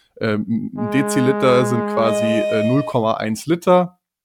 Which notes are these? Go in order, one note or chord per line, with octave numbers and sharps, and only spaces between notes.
G#3
D#5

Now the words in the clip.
ähm, Deziliter sind quasi äh, 0,1 Liter